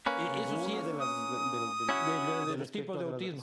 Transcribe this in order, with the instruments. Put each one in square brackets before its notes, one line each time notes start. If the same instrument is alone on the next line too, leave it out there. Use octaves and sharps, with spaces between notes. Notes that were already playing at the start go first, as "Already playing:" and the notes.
[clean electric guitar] A#3 C#4 B4
[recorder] D#6
[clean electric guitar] C#4 E4 F#4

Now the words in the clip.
e- Es eso sí es de las de, los tipos de la- autismo.